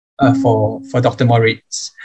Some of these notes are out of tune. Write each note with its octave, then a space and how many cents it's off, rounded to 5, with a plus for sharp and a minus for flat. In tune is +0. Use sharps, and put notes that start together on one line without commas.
C#4 -40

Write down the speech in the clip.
uh, for, for Dr. Moritz.